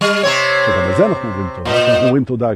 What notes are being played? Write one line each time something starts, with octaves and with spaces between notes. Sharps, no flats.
G3
C3 C4 C#5
A#2 D#5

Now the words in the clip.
שגם על זה אנחנו אומרים תודה, כי אנחנו אומרים תודה